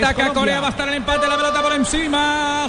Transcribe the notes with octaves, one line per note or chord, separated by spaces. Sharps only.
D5